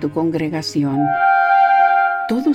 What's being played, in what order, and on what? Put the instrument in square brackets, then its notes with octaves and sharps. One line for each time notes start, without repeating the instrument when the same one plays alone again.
[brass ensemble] F5 G5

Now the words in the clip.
tu congregación. Todo